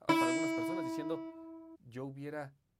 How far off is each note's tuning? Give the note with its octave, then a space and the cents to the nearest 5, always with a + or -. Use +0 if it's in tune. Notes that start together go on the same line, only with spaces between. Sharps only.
E4 -20